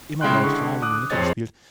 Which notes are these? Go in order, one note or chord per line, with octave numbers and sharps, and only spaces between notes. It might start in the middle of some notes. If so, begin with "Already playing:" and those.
C#3 G#3 E4 G5 C6 F#6
D3 C#6
D6 D#6 F#6
F2 C4 G#4 C#5 D#5 A6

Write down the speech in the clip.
Immer neutral in die Mitte gespielt.